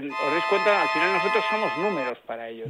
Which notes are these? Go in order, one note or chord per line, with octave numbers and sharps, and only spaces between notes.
E5 A5 C6 D#6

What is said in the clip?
os dais cuenta, al final nosotros somos números para ellos.